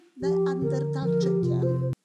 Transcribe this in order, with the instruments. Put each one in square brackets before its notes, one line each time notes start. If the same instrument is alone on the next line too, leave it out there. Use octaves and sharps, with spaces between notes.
[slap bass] F3 [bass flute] G4
[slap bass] D3 [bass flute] A#4
[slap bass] F3 [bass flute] A#4
[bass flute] G4
[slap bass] C3 [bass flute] F4
[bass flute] C5